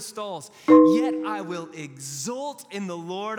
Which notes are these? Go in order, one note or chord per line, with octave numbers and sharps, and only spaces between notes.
D#4 B4 C6